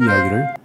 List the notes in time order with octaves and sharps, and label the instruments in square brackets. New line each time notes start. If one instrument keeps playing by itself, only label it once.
[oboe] A#4
[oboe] C5 [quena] F5